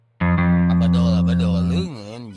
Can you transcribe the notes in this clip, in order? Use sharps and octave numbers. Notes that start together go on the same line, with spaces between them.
F2
F2